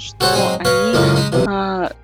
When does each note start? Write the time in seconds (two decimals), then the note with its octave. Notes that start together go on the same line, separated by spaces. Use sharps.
0.21 F#4 A4 C5 C#5 F#5
0.33 F#3 G#3 C4 D#4 G#4
0.65 B4 C#5 D#5 F5
0.93 C#2 F#2 A2 G#3 A#3 C#4
1.16 G#3 D#4
1.32 B1 C3 E3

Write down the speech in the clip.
что они, а,